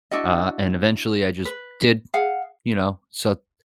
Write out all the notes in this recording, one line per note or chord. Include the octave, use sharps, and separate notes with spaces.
D4 E4 F#4 D#5
B4
G#4 F5 F#5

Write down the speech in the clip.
Uh, and eventually I just did, you know, so,